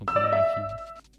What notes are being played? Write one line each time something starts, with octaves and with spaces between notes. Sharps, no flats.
E6
D5
D#5
E5